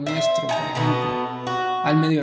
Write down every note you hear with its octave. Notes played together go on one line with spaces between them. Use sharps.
C5 E5
D#4 G#5 A#5
B2 A3 B3
F#4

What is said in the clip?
nuestro, por ejemplo, al medio